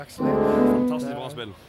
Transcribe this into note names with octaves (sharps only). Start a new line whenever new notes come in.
D2 D3 G#3 C4
B3